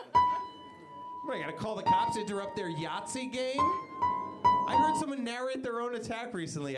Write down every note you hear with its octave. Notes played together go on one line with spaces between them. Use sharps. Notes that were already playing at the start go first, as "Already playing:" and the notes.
B5
A#5
C6
B5
B5
A#5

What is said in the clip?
What, I gotta call the cops to interrupt their Yahtzee game? I heard someone narrate their own attack recently.